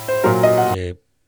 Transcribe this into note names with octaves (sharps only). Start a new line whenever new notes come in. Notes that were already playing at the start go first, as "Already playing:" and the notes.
Already playing: A2
C5
A#2 F#3 A#4
D#5
F#5